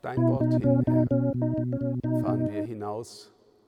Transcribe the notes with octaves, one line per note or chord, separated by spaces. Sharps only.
B2 E4
B2 D#4
B2 C#4
B2 D#4
B2 C#4
B2
D#4
B2
C#4
B2
B2 D#4
B2